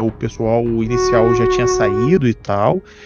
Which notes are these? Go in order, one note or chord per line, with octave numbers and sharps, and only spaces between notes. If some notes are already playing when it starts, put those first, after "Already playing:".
F#4